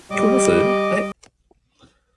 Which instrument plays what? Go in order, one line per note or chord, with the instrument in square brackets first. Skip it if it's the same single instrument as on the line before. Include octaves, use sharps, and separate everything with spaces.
[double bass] G3 [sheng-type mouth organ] D#5 D6